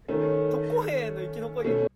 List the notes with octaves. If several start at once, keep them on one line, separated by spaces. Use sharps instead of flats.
D#3 A3 C#4
B2 A3 C#4